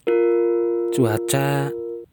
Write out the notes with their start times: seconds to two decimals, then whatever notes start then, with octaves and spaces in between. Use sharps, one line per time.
0.07 F4 A#4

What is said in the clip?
Cuaca